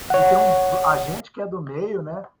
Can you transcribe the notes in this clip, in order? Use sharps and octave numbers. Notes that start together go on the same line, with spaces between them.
C#5 F#5